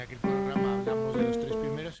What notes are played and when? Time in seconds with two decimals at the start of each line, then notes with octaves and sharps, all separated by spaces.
0.24 G3
0.56 G3
0.87 A3
1.14 B3
1.19 A#3
1.50 A3